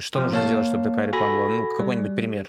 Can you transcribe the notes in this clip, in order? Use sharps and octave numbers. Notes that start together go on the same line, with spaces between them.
C3 F3
A#3 C#5 F5 A5
F#4 A4 G#5 B5 A#6
G3